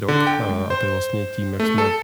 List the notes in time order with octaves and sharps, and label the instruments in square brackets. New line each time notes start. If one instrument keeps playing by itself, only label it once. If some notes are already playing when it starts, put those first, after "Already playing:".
[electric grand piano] D3
G5
C5
A3
A4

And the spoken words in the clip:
rok mm. a to je vlastně tím, jak jsme